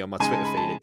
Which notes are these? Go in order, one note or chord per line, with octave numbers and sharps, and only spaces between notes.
C#3 G#3 D#4 G#5
A5
B5
A5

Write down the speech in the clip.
on my Twitter feed, it